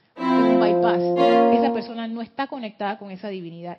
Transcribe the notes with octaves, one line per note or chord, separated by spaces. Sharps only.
F3 C4 E4
A#3 C#4 F4